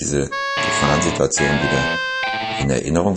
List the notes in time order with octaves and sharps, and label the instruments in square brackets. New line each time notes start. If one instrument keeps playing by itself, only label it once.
[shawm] C#5
[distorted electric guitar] A2 D3
[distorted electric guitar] E2 [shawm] G#5
[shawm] C5
[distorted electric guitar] A2 G5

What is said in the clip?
diese Gefahrensituation wieder in Erinnerung,